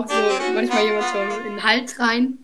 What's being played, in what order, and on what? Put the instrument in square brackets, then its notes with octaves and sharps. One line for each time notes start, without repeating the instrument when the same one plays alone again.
[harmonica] D4 [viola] G4
[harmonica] C4
[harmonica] C#4 [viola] F#4
[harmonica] B3 [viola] F4
[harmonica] B3
A#3